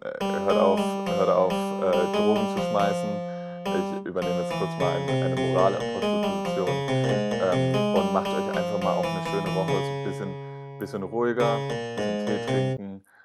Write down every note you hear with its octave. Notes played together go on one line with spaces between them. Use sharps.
G3
G#3
G3
F3
G3
G3
G#3
G3
F3
F3
G3
F3
E3
C#3
C3
C3
A#2
A#2
G#3
G3
F3
C#3
C3
A#2
G#2
A#2
C3
G#3
G3
G3
F3
F3
E3
E3
E3
C#3
C#3
A#2
G#2
A#2
C3